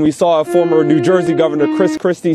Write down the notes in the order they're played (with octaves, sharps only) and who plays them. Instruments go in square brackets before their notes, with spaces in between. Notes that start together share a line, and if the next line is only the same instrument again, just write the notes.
[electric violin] F4
D#4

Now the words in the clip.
we saw a former New Jersey Governor Chris Christie